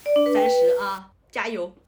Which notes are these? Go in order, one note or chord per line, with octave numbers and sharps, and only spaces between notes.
D5
D4
B4
G5
B4